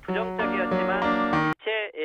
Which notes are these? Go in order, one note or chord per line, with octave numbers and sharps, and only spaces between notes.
F#3
A#3 D4
F#3
A#3 D4
D#3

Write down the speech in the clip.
부정적이었지만 일체